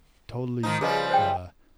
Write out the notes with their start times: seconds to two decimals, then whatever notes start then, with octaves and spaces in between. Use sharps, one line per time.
0.63 D#3 F3 D#4
0.81 C#3 F3 G3 G#4 B4 D#5
1.10 C5 C#5 G5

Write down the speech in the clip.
totally uh,